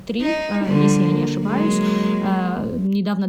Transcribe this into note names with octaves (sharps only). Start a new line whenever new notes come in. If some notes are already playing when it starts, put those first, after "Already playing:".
D#4
D3 F3 G3
A#3
F#3 G#3 A#3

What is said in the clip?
три, э, если я не ошибаюсь. Недавно